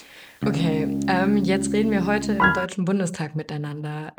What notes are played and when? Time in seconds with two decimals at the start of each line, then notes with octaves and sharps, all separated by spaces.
0.43 C#2
2.40 B5 F6 G#6